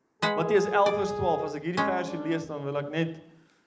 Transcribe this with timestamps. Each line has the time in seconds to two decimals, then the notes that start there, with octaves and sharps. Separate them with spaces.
0.22 G#3 G#4 B4 F#5
0.86 D5
1.77 G#3 C#4
2.08 D4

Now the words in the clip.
Matteus 11 vers 12. As ek hierdie versie lees dan wil ek net